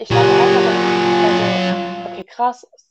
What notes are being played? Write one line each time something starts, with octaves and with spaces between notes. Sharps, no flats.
A#2 F#3 G4 G#4
F4